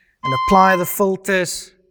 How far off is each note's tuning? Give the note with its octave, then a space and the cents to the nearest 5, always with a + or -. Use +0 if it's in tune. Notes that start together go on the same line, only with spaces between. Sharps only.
C6 -10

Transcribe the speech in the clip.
and apply the filters